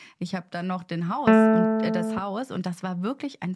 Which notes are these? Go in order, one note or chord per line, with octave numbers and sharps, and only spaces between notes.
A3